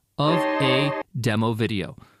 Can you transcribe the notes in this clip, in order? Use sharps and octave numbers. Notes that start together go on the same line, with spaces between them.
D#4 G4 C#5 D#5 A5 C6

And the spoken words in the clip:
of a demo video.